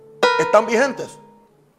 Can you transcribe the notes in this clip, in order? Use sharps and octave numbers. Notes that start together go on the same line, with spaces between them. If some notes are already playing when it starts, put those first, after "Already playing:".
A#4 B4